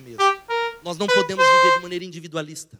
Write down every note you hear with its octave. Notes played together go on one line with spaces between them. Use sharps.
G4
A#4
B4
C5